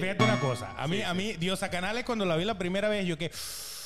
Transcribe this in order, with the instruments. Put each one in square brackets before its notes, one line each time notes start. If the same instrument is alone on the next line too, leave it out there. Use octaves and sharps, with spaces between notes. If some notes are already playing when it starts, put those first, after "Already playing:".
[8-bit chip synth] B2 C#6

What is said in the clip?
fíjate una cosa. A mí, Sí, a mí, Diosa Canales, cuando la vi la primera vez, yo que.